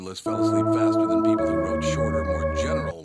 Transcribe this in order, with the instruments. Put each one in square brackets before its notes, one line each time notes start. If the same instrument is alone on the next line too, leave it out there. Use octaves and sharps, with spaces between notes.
[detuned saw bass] A2 [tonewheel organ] E4
[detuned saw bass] D#2 [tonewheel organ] C#5